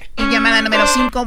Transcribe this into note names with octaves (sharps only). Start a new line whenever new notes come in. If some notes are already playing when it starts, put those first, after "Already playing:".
C#4
D4 C5